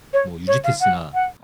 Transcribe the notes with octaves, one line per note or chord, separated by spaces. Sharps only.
C#5
C#5
F5
F#5
F#5